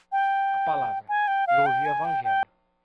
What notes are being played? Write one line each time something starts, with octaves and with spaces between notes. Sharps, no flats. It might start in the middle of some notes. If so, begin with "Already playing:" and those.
G5
G#5
G5
F5
G5
G#5
G5
G5